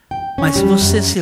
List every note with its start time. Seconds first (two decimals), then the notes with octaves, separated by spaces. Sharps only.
0.11 G5
0.38 C#4
0.56 G3
0.81 F#2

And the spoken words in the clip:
Mas se você se